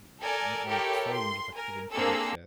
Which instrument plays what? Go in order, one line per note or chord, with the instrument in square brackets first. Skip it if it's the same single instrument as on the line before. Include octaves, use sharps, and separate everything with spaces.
[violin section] A4 A#4 D5 G#5
E4 G4 A4 A#4 C#5
C6
A#4 G#5
A#3 C4 D4 G#4 A4 E6